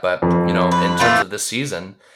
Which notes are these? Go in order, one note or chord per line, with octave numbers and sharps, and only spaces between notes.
F2
B4
E3 A3 F4